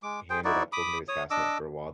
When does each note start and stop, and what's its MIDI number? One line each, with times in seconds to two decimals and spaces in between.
0.03 0.20 56
0.03 0.20 86
0.30 0.40 68
0.30 0.40 72
0.30 0.40 79
0.44 0.63 63
0.44 0.63 64
0.44 0.63 66
0.44 0.63 74
0.72 0.99 83
0.72 0.99 86
0.72 0.99 87
1.08 1.23 73
1.08 1.23 87
1.31 1.58 62
1.31 1.58 75
1.31 1.58 86
1.31 1.58 88